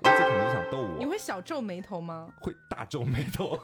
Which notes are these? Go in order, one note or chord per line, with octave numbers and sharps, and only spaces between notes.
C#4 G4 A4 C5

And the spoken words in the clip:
我姐可能就想逗我。你会小皱眉头吗？会大皱眉头。